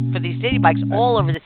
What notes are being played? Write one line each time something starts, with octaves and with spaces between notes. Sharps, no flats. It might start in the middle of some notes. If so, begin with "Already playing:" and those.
Already playing: B2 A#3 C#4
A#2 G#3 C#4
C#3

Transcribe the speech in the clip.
for these city bikes all over the